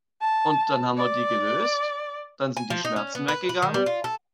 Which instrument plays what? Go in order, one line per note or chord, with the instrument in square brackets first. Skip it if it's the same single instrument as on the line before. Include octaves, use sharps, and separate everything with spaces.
[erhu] A5
D5
[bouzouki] G#5
F3
D#4
C#4
B3
B4
B4
D#3
G3
F4
A4